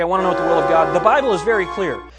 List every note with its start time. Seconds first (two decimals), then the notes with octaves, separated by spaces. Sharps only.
0.17 F#3 A#3 E4 F4 G4 B4
1.03 G2 G#4 G#5 B5
1.50 D3 F4 C#6